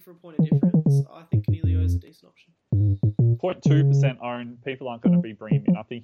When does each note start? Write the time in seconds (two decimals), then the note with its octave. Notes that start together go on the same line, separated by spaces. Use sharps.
0.39 D#3
0.52 C#3
0.63 F3
0.74 D#3
0.86 C#3
1.33 G#2
1.48 G2
1.64 F2
2.72 G2
2.80 G#2
2.88 G2
3.03 G#2
3.19 A#2
3.66 C#3
5.06 F3
5.51 C#3
5.68 F3